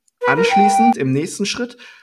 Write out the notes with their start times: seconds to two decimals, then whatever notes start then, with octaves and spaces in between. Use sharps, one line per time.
0.22 B4
0.36 A#4
0.50 G5
0.72 G5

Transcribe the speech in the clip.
anschließend im nächsten Schritt